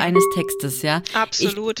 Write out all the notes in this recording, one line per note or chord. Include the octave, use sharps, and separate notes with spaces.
G4